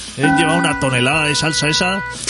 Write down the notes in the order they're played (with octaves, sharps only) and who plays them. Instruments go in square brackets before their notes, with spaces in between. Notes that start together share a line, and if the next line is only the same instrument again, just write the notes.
[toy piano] C#4 [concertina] B4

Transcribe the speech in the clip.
eh, lleva una tonelada de salsa esa,